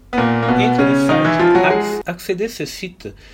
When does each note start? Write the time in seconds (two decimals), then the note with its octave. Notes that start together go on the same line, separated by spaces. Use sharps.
0.13 B3
0.18 A#2 A#3
0.42 A#3
0.48 B2 B3
0.78 C#3 C#4
1.09 D#3 D#4
1.24 E3 E4
1.39 F3 F4
1.55 F#3 F#4
1.70 G#3 G#4